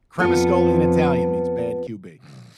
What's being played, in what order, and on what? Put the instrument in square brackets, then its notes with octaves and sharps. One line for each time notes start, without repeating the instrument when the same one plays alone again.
[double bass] F2 [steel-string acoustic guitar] B3 F4 A4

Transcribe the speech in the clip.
Cremascoli in Italian means bad QB.